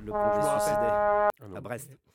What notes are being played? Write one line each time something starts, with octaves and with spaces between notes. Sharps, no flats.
G#3